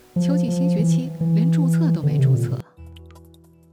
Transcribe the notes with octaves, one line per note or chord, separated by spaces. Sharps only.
F3
F3
E3
E3
D3
C3
A#2